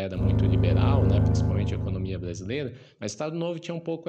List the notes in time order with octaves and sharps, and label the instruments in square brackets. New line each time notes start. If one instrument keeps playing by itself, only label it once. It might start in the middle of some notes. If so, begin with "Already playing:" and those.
[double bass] G#1 D#2